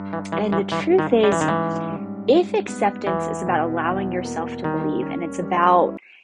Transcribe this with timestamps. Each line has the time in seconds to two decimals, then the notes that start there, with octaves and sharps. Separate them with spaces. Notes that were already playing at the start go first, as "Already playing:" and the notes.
Already playing: G2
0.13 E3
0.32 E3 G3
0.52 E3
0.72 G2 E3
0.98 D#3
1.11 C#4
1.23 G3
1.32 E3
1.41 D#3
1.48 G#2 E3
1.90 G3
2.28 G#2
2.68 B3
3.06 E2 E3
3.46 B2
3.86 E2
4.25 A#3
4.63 D#3 G3
5.02 C#4
5.42 G3
5.81 E4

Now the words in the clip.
And the truth is, if acceptance is about allowing yourself to believe and it's about